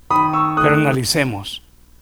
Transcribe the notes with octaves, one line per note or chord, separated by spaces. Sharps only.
D#3 B5 D#6
C#6 E6
A3 D#6 F#6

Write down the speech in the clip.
pero analicemos